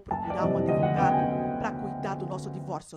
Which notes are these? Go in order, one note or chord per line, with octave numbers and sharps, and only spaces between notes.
F#1 A5
D5
F2 C3 E3 G3 D#5
D2 D#5
F#5
C#3 F#3 B3 G5
G#5